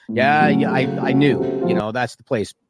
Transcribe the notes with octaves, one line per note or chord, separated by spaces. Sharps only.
A2
F#3 A3 C#4 F#4
C#3
A3 C#4 F#4
C3
F#3 C4 F4 A4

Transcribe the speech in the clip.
yeah, yeah, I I knew, you know, that's the place.